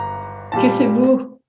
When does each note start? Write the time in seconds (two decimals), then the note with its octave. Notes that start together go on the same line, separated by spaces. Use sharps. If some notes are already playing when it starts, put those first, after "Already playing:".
Already playing: G1 G2 A#5
0.52 A#2 G3 A5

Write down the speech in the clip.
Que c'est beau.